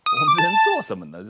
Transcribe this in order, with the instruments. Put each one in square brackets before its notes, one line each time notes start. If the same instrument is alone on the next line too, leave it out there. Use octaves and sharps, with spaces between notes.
[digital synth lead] D#6
D#6
D6
A5